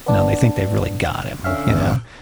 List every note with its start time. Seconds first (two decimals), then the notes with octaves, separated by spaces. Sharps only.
0.06 B3 D4
1.44 D3 C#4 E5 F5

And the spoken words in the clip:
You know, they think they've really got him, you uh-huh. know.